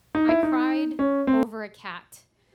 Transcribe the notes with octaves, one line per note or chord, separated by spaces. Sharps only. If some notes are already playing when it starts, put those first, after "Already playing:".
D#4
E4
D#4
C#4
C4